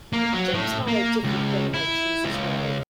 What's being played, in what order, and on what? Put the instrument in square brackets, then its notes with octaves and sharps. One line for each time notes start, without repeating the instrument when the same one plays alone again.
[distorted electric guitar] A#3
F#3
A2
A#3
C#2
E4
C#2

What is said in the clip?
Yeah. James and I are different generations as well.